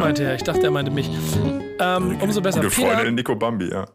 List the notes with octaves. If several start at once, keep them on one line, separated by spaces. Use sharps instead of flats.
D4
F4
G#4
F#4
A2
G#2
C#4
G#4
D#2
D3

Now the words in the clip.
meinte er. Ich dachte, er meinte mich. Mm. Ähm, umso besser. Gute Peter, Freundin Nico Bambi, ja.